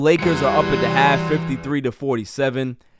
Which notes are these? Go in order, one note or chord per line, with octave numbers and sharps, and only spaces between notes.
E2 E3 F#3 G3 C6 C#7